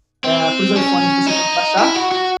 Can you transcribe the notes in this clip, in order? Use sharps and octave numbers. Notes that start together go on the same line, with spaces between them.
C4
C#4
D#4
E4
F#4
F#4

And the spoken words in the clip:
É, para os iPhones você tem que baixar